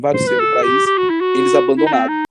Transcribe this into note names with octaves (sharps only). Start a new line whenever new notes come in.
C5
B4
A4
G4
G4
F#4
E4
F#4
E4
D#4
C4
D#4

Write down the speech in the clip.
vários centros do país, eles abandonados.